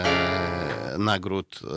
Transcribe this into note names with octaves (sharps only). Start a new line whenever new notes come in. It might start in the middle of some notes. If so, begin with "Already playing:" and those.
A2 C#3 E4 D5 F5 A#5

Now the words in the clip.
nagród